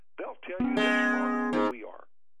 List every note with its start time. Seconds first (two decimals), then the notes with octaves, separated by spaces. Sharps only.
0.60 B3 C#4
0.77 G#3
1.53 G#2